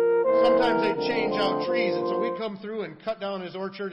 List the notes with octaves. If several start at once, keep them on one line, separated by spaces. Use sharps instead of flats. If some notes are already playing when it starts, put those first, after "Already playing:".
Already playing: F3 A#4
E2 E3 A#3 C5
A#4
F2 D3 A3 C4 A#4
C5
G2 F3 A#3 C5
C5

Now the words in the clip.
Sometimes they'd change out trees, and so we'd come through and cut down his orchard